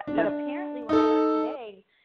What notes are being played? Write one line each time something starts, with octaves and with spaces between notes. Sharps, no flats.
D4
D#4 A4